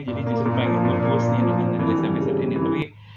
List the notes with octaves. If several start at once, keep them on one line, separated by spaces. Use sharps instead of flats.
A#2
A#3
A#2
F3
A#2
A#3
A#2
F3
F2
E3
G3
C#3
F2
E3